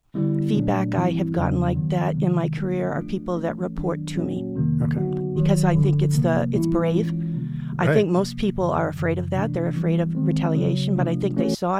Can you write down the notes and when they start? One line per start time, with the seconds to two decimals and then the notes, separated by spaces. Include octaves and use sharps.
0.14 D3 G3 B3 E4
0.54 A#2 F#3 A3 D4
0.94 G2 E3 G3 C4 E4
1.34 E2 C#3 F#3 B3 D4
1.75 G2 D#3 F#3 B3
2.14 C3 D#3 G#3
2.54 D3 G3 A#3 D#4
2.95 G#2 F3 A3 D4 F4
3.35 E3 A3 C#4
3.75 D#3 F#3 B3 D4
4.14 A#2 F#3 A#3 C#4 F#4
4.54 F2 C3 D#3 G3 A#3
4.95 D3 F#3 B3 D#4 F#4
5.34 G#2 D#3 F#3
5.75 G2 D3 F3
6.15 C3 F3 A#3
6.55 A2 E3 G3 B3 E4
6.95 E3 G#3 C#4 F4
7.34 C3 D#3 G3 A#3
7.74 G#2 E3 G3
8.15 C3 F3 A#3
8.55 F#2 D3 F#3
8.95 F#2 C#3 E3
9.34 C3 E3 A3 D4
9.74 E3 G3 B3
10.15 D#3 G#3 C4
10.55 C#3 F#3 B3
10.95 C3 F3 A3 D4 F4
11.36 E3 A3 C#4 F#4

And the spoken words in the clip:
feedback I have gotten like that in my career are people that report to me Okay. because I think it's the it's brave. I think most people are afraid of that. They're afraid of retaliation, but I think they saw